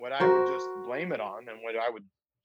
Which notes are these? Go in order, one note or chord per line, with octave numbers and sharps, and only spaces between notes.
F#4 A#4 C5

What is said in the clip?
What I would just blame it on and what I would